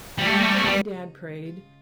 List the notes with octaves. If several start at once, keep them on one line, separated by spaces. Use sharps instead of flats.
G3
A3
G3
A3
G3
A3
G3